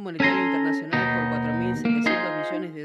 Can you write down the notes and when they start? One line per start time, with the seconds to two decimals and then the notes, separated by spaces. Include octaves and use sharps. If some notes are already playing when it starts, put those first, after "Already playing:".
0.20 C#4 A4 G#5 A#5 C6
0.93 D#2 B2 D#4
1.85 A#3
2.06 D#4 F4 G#4 C5 C6